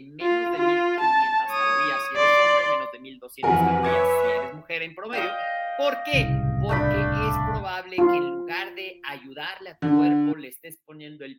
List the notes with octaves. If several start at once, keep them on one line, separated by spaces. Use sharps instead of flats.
F4
F4
A5
C#5 D#6
D5 C6
F2 C3 E3 F#4 A#4 B4 G#5
B4 C#5 E5 D6 G#6 C#7
D#5 F5 G5
D1 C2 C#3
A3 D4 B5
F4
D3